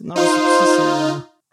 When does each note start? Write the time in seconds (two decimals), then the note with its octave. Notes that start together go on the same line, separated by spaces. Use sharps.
0.16 D#4 F4 C5